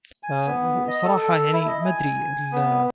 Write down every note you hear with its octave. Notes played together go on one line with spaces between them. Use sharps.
G#5
B3
D#5
A4
A4
E4
D#5
G#5
B3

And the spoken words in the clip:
أه صراحة يعني ما أدري